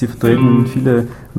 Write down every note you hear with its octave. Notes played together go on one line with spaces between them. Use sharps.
G3
E3
C3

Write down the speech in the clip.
Sie vertreten viele